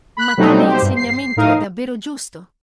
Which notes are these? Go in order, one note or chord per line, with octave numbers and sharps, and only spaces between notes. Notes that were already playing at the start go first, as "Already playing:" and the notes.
B5 F#6
B2 F#3 G3 A3 C4 D#4
G4 C5
G2
C7
A2 D#4 A#4 F5 D#6